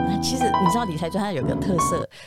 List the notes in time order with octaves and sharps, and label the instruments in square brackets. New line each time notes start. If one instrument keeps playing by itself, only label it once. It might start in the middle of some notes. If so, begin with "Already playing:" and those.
Already playing: [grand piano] E2 C#3 E3 B3 [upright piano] G5
[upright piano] G5
B5
B5
[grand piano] E1 D2 C#3
[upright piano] C#6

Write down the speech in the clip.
那其实你知道，理财专家有个特色